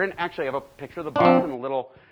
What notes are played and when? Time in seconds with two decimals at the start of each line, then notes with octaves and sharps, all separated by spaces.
1.16 D4
1.20 F3
1.25 C4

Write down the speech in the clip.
And actually, I have a picture of the bus and a little